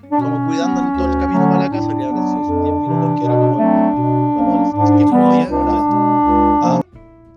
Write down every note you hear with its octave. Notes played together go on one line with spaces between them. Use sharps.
D4
B2 C#4
F#3 B3
D2
D3 F#3 A3
A2 D4
F#3 B3
F2
C3 E3
B2
F#3 A3 C4
B2
F#3 A#3 C#4
G#2 D4
E3 G3 B3
C#2 D4
B2 G#3
C#2
C3 F3 A#3 C#4